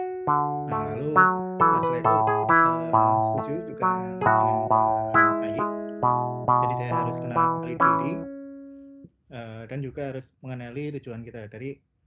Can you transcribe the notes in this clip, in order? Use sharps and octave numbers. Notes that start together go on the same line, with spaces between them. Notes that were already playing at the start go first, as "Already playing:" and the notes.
Already playing: F#4
D3
A3
F#3
E3 A4
B4
A2 A4
G#4
E3 E4
A2
A3
F#3
G#4
A2 F#4
A2
G#3 E4
G#3
B2
B2
E3
E3
E3 C#4